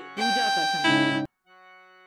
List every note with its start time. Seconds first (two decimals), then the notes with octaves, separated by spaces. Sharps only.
0.19 G5
0.84 G#2 C#3 E4